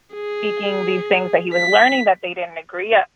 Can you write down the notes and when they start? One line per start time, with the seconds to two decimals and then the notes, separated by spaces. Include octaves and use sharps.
0.15 G#4
1.53 B6